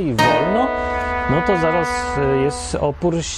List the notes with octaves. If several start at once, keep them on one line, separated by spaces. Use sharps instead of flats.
B3 D#4 A4 C#5 D#5 E5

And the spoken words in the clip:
i wolno, no to zaraz y, jest opór,